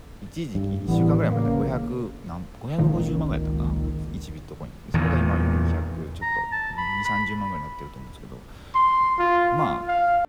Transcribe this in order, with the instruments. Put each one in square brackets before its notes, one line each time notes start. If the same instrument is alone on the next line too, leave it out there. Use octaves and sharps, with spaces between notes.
[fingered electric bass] G2
[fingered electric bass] A1 [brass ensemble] E3 G3 B3
[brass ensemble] C#3 A#3
[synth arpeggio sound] G#1 C#2 A#2 D#3
[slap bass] E2 A#2 D#3
[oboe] A#5
A5
B5
B5
[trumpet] C6
F4
F4
F5